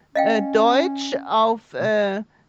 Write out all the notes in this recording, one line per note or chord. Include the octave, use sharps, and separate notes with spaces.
C#4 D#5 F5 G5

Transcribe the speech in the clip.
äh Deutsch, auf äh,